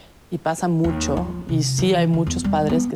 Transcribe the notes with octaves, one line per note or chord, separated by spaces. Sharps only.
D#2
F3
C3
E3
D3
E2
G3
B3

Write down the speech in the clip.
y pasa mucho y sí hay muchos padres que